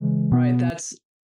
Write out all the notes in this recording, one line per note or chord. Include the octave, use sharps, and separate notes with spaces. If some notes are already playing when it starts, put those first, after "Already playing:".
Already playing: C#3 E3 G#3
B2 B3